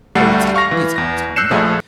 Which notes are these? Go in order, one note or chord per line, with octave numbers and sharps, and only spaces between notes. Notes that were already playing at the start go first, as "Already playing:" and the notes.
D2 G3 A3 A4 F#5 C7
F5 C#6 F6 A#6
E3
E2 A#6
E6 F#6 G6 C7 C#7 E7
A#1 F3 A3 G#4 F#6